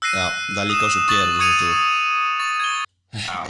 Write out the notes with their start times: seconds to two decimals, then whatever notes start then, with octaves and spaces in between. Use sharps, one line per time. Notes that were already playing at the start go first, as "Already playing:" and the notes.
0.02 E6 F#6 A#6 C7 D#7
0.70 D#6 E7
1.09 C#6 A6 F#7
1.39 C#6 D#6 G#6 C#7 D#7 F7
2.40 C#6 A6
2.60 G#6 G7